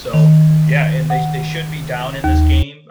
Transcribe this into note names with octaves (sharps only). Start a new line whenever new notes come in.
D#3
F#5
D#2